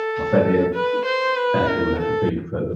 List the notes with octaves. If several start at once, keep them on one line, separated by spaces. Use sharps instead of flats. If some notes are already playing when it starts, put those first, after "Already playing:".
Already playing: A4
B4
C5
B4
A#4
A4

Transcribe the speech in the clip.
a fedél elkerülhet a fejük felől.